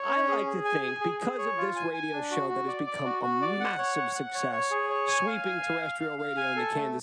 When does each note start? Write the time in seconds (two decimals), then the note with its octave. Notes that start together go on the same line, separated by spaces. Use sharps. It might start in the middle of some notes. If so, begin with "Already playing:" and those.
Already playing: C#5
0.08 C#4
0.28 G#4
0.47 G#4
0.65 G#5
0.83 G#5
1.01 G#4
1.20 G#4
1.38 C#5
1.57 F4
1.76 G#5
1.93 G#5
2.12 D4
2.31 F#4
2.49 F#4
2.68 D5
2.86 D5
3.05 F#4
3.23 F#4
3.42 D5
3.60 F#5
3.78 C#5
3.97 F#5
4.15 F#5
4.34 C#5
4.52 C#5
4.71 G#4
4.90 C#5
5.07 G#5
5.27 F5
5.45 G#5
5.63 F5
5.82 F5
6.00 F5
6.18 F5
6.37 G#5
6.56 A4
6.74 A3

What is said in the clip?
I like to think, because of this radio show that has become a massive success, sweeping terrestrial radio in the Kansas